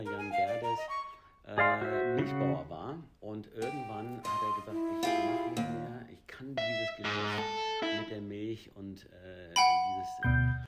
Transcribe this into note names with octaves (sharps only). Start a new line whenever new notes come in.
A#4
G#5
F5
D5
A#5
D#5
C#6
G#4 D5 F5 C6
F#4 C5 E5
C#3 F#4
G4 G5
D#5 C6
E4
F4 G4 G#4
D#2
E5
G#2
A4
E4
F#5 G5 B5
D2 B2 G6